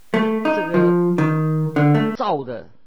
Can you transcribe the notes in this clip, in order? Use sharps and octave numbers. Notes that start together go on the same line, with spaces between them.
A3
D#4
F3
D#3
D3
A3